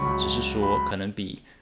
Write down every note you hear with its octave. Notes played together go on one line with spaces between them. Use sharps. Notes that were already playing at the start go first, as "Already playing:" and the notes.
Already playing: C#2 C#3 F#3 B5 C#6
B5